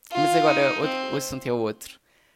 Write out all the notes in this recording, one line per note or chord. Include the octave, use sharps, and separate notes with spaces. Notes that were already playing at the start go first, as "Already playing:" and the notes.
F4
D#4
C4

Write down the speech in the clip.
Mas agora o, o assunto é outro.